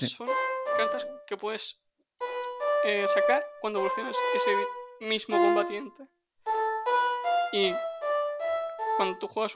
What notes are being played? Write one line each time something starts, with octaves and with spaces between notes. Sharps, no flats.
C5
D5
B4
D5
D5
C5
B4
F4
A4
B4
F5
E5
D5
E5
A4